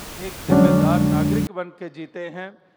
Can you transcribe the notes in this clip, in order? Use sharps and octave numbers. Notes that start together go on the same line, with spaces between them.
F2 D3 F#3 G#3 C#4 D4